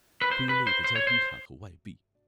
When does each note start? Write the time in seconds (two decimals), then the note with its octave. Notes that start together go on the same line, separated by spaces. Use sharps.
0.22 B4
0.31 C5
0.49 B4
0.67 C5
0.84 C5
0.96 C#5
1.07 C5